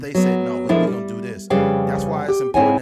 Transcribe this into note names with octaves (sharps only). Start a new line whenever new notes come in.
F#3 B3
F3 G#3 D4 E4 A4 A#4
G3
F2 C#3 G3 B4 F5 G5
G4
G#2 C4 E4 C#5 F#5 G#5